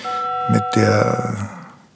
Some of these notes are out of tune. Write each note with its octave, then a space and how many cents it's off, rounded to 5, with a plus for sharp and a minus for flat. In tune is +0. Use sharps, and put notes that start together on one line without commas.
B4 +0 F#5 +5 E6 +25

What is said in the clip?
mit der,